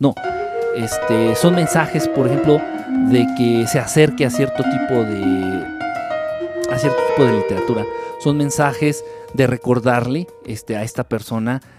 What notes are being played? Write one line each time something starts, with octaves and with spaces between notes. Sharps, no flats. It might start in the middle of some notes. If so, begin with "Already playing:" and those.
F#5
F#4 F5
G#4
A#4
F#5
D#5
B4
A4 A#4
D#5
F#4 F#5
F5
F4 E5
F5
F4
E4 D#5
F#4 C#5
F4 F5
E4 E5
D#4 F5
D#4 F#5
A3 F#5
C4
F5
F#5
F5
E5
B3
D#5
F#5
C4 F5
D4
D#4
E4
C#4 F#5
F#5
D#4
F5
E5
D#5
F4
F4
D#5
B4
A#4
A4
A#4
G4
F4 A#4